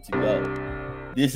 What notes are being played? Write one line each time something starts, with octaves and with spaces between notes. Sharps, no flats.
C2 C3 G3 D4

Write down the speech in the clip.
to go. This